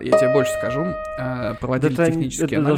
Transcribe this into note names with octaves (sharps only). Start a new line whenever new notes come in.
D#5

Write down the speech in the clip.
Я тебе больше скажу. э, Проводили это, технический это анализ.